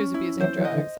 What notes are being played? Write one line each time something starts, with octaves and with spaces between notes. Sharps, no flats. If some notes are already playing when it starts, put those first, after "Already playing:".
Already playing: C#4
E4
E3 F#3 C5
E3 F#3
D#5
D3 E3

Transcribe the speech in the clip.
was abusing drugs.